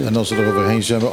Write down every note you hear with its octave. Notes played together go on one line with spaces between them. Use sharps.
G4